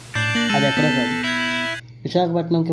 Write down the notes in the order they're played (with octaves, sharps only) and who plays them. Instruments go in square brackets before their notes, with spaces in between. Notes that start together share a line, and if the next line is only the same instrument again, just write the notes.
[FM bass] A2 [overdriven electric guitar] D4 [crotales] G6 C7 F#7
[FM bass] A#3 [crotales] F#6 A#6 F#7
[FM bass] G#3 [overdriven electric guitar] A4 [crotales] D#7
[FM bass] B3 [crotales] B6
[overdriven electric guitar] E4 [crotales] G#6 F7